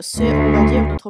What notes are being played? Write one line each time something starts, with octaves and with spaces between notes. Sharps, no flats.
D2